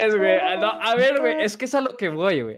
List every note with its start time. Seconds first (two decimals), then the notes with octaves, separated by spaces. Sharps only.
0.19 D#4
0.25 E4
0.41 F#4
0.56 E4
1.19 D#4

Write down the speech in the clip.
güey. a ver, güey, es que es a lo que voy, güey.